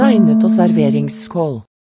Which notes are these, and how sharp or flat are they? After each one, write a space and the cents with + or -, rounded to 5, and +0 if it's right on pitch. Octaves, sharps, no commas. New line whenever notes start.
A3 +5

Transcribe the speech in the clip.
egnet og serveringsskål.